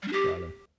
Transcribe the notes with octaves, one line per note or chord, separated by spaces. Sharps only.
G3
D4
G4